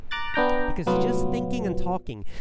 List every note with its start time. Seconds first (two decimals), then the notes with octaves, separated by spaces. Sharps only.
0.11 A#5 D6 F#6 A6
0.34 B3 D4 G5 A#5
0.86 C2 A2 F#3 B3 F4